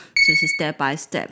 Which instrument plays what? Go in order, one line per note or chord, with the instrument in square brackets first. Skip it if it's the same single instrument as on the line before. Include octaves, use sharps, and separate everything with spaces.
[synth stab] C#7